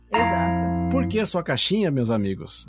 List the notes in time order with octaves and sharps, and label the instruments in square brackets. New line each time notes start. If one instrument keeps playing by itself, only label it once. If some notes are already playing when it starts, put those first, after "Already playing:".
[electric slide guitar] F2 E4 F5 A#5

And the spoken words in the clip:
Exato. Por que a sua caixinha, meus amigos?